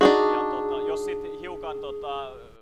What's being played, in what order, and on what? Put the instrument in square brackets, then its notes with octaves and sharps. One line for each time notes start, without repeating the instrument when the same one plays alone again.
[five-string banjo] D4 D#4 F#4 [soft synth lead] G#4